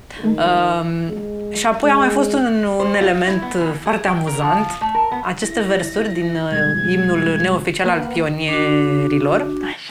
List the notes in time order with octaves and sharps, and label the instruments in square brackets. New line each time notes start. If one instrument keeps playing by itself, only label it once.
[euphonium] D#3
G#3
G#3
[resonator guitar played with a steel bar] C5
F4
E4
B3
E3
G#4
G5
A#4
F3
A3
A#4
B3
[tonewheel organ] E4 A#6
[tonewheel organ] B2 G3 G#3 [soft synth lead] G#6
[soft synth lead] A#3 [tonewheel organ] B4 F#5
[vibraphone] D4 F#4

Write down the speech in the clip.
Uh-huh. Uh, și apoi a mai fost un, un element foarte amuzant. aceste versuri din uh, imnul neoficial al pionierilor, Așa.